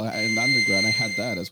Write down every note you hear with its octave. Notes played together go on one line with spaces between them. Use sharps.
C7